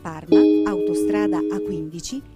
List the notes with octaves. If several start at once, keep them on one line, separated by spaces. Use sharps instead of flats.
D#4 G#4